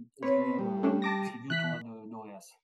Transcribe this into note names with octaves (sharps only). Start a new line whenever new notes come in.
C4 B4 C#5
G3
A3 C#4 D4
A5 D6 A#6
E3 F#6 B6